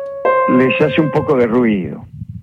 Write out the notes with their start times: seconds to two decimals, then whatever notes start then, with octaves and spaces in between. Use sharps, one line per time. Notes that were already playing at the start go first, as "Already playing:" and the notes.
Already playing: C#5
0.25 C5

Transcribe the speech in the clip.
les hace un poco de ruido.